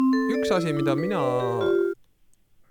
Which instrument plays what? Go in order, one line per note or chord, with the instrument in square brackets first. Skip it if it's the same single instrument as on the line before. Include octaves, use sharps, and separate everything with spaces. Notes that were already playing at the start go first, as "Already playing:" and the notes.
Already playing: [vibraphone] C4
A4
D5
E4
D4
B4
D5
G4
F4